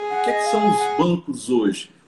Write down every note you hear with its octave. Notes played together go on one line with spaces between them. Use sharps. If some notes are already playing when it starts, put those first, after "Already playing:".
Already playing: G#4
F#5
D#5
F5
G#5
F#5